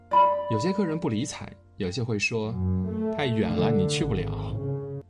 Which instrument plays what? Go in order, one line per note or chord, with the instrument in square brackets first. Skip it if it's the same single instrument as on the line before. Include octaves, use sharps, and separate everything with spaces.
[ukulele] D5 B5
[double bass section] F#2
A3
D3
G#1
C#3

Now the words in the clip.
有些客人不理睬，有些会说。太远了，你去不了。